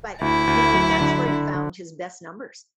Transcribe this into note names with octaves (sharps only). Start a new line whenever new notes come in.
D2 E4
D2
F#3
D3
D3
D3